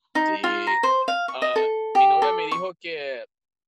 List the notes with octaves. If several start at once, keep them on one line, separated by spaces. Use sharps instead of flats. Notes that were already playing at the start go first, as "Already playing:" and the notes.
D#4
F4
A#5
C5
F5
C#6
D#5
A4
G4
A4
C#6